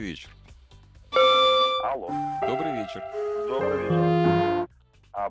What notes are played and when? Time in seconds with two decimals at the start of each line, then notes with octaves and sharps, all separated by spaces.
1.16 C5 D6
2.08 D3 G5
2.42 G4 E5 F5
3.13 G#4
3.59 F#1 C5 D5
3.90 E3 F4
4.24 G1 G2 F3